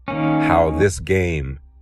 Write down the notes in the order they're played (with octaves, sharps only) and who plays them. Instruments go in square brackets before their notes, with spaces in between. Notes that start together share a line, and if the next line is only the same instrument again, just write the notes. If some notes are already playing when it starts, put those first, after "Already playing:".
[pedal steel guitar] D#3 A#3 C#4